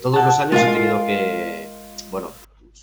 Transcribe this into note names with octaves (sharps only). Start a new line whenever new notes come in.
F#5 A5
G#3 F4 A#4 F5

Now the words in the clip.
Todos los años he tenido que, bueno,